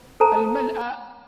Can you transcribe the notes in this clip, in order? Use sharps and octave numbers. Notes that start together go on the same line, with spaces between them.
A4 C5 A5 A#5